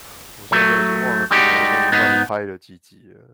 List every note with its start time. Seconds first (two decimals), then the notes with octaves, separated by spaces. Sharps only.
0.52 F#3 A3
1.31 G3 G#3 D#4 F#4 G4
1.92 G#2 B3 D#4